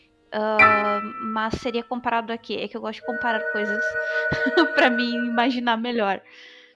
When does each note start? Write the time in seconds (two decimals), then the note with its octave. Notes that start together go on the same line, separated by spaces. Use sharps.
0.59 E6 A6 B6 D7
3.03 A#4 D5 D#5 F#6